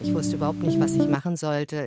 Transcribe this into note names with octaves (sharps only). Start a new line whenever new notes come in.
A2 F#3 D4
C#3 G3 E4
D4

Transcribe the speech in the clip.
Ich wusste überhaupt nicht, was ich machen sollte.